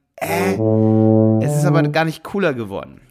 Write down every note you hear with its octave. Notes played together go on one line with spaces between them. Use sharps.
G2
A2
D3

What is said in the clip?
äh, es ist aber gar nicht cooler geworden.